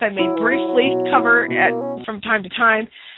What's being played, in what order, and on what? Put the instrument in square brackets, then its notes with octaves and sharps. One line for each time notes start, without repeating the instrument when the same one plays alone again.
[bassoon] F#3 [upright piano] E4
[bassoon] E3
[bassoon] F#3 [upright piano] E4
[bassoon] F#3
[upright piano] B2
E4
B2
[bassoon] A#3
C#4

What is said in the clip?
I may briefly cover at from time to time,